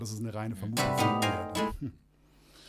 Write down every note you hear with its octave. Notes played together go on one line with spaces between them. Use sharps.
C3 G3 F#4 B4 E5 F#5
A2 B3 D#4 G4
C5 F5 G5 G#5 A#5
G#3 A3 E4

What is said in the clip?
das ist eine reine Vermutung von mir. Dann.